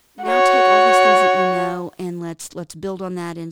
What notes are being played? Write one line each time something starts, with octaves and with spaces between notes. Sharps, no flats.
F#4 C#5